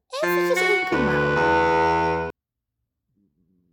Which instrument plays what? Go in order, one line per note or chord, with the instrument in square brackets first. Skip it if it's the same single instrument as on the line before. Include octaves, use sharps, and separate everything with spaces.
[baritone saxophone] F3
F#4
[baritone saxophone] D2 [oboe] B4
[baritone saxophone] E2